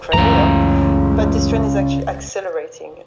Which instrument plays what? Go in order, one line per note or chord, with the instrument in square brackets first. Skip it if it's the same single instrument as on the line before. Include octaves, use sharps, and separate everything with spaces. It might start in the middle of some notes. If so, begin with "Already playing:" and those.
[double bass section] C#2 [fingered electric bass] F#2 E3 A3 [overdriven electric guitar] C#3 A#5